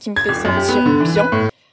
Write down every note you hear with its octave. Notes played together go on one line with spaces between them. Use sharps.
G#6
D#1
F#2
G4
B3
D3
E3
B4
A2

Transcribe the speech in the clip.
qui me fait sentir bien.